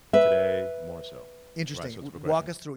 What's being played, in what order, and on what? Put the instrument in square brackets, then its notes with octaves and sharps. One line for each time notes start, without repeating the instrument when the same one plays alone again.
[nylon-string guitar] B4 E5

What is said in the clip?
Today, more so. Right, Interesting. so Walk us through.